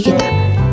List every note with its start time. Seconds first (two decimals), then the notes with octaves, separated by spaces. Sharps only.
0.05 C4
0.10 F#3
0.16 B2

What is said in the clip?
gitu